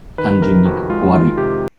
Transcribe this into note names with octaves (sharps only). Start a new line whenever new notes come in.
D#3 B4
C3 A#4
F2 F#4
G#3 F4
D#3 F4
C3 G4